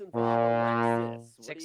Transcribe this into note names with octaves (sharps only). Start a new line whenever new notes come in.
A#2